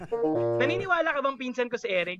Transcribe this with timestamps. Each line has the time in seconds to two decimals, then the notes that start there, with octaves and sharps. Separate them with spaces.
0.12 A#3
0.23 D#3
0.35 A#2